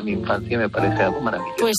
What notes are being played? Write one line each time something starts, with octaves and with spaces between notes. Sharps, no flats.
F2 A2 F3 F#3 A3
A1 A#3 D#4 E4 G5 E6
A4 G#5 A5 A6
C5 A#5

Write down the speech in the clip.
a mi infancia y me parece algo maravilloso. Pues